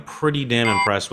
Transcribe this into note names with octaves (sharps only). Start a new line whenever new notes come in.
G5 B5 C#6 C7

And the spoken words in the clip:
pretty damn impressed